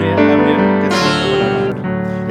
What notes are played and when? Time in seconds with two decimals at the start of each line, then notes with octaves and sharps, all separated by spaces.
0.04 A#5
0.91 F#3 F4 E6
1.23 G4